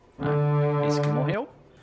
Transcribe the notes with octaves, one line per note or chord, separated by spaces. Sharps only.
D3